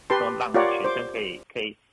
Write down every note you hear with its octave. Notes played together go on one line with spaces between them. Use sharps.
G4 B4 A5 C6
F4 G4 A#4 C#5 D5 F#5
C5 D6